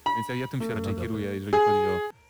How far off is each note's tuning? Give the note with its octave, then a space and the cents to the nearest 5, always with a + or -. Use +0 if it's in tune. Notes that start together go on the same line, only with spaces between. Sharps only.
B5 -30
A3 +40
G#4 +15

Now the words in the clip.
Więc ja, ja tym się raczej no kieruję, jeżeli chodzi o